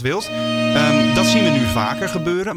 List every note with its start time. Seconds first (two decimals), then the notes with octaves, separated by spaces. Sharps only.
0.23 A#2 D#4 D#5